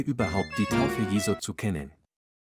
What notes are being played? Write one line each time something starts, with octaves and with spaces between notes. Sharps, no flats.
D#2 A6 C7
C#5 E7
G#1 C#2 A#3 F4 F5 D7
F#4
E5